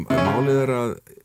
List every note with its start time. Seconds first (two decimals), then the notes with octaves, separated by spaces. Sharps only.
0.10 C3
0.17 C#4
0.25 C#3